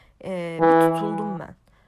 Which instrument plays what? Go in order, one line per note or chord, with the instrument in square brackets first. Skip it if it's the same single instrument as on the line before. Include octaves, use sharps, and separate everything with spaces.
[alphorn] E3